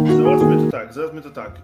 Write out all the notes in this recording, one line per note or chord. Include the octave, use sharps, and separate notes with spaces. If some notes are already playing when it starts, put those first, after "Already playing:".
Already playing: D#3 A#3
F#4
G#4
D#3 A#3 G#4